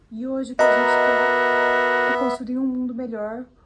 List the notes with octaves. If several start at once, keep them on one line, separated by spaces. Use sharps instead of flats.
B3 F#4 A#4 D#5 E5 A#5